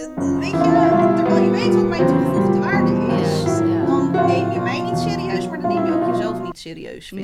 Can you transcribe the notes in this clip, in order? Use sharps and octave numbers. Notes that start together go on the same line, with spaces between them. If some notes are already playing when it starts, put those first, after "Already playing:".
Already playing: D#4
F#2 C#3 F3
E2 C#3 E3 E4
F4
E4
F4
E4
B2 G3 F4
E4
A#2 G3 B3
A#2 G3
E2 C#3 F#3 C4
A#2 G3
E2 B2 G3
G2 D#3 F#3
A2 F#3 E4
F2 C#3 F3
F#4
A2 F#3 F4
B2 F#3
E2 B2 F#3
B2
F#3
A#2 G3 F4
E4
D#4
B2 F#3 F4